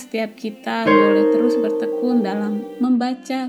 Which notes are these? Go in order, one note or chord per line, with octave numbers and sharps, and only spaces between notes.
D#4 A#4 C5 C#5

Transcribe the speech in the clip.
setiap kita boleh terus bertekun dalam membaca